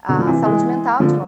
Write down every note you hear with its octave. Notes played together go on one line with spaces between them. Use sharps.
B2 D3
F3
C3 E3
E3 G#3
D3 F3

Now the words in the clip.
a saúde mental de uma